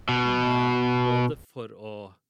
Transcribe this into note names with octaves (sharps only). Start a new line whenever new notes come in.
B2